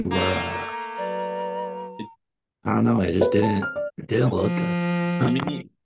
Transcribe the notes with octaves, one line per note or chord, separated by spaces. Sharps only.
A3 A#3 A#5
F#3 B4 D5
B4
A5
F6
D5
F3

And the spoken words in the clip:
were uh It- I don't know, it just didn't it didn't look good. To me,